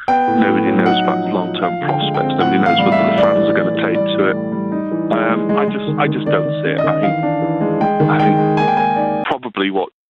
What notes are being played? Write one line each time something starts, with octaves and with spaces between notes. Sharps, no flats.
B3 G5
A2
A2
F#3
D#4 F#5
F3
D#4
F3
F3 F5
D3
G5
G#3
G5
C4
A2 F#5
E3
F5
G3
E5
A2
E3 D5
E3
E3
E3
G3 D5
A2
A2
G3
D#4
E3
G#3
G#3
G#3
G#3
D#3
D#3
D#3 D5
D#3
C#4
D#5
D#3
E3 F5
D4
E3
G#3
G#3 G5
D#3
G#3 G5
G#3
A#3 G#5
G5
A#3 G#5
D#4 D5